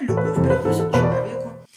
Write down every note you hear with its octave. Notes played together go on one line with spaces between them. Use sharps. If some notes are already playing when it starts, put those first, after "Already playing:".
A2 E3 A4
B4
A4
F2 C3 E3 A4
C5
B4
G#2 E3 A4
A4
E2 B2 B4
D5
C5